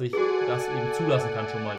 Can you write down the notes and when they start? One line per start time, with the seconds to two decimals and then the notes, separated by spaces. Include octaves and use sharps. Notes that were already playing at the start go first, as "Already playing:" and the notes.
0.13 F#4 G#4 A4 D5 F#5 G#5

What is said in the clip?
ich das eben zulassen kann, schon mal